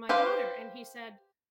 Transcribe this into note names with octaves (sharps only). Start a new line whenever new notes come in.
G4 B4 C5 F5